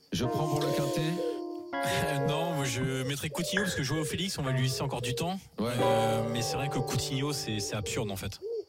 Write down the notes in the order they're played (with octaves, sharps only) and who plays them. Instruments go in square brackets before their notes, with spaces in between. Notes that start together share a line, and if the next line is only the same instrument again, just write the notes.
[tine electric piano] D#4 F4
[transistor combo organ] C#4 [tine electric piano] F5 B5 G#6
[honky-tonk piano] G#6
[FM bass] C3
[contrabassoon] D3 [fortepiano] G4 C#5 B5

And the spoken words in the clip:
Je prends pour le quintet. Euh, non, moi je mettrais Coutinho parce que jouer au Félix, on va lui laisser encore du temps. Ouais. Euh, mais c'est vrai que Coutinho, c'est c'est absurde en fait.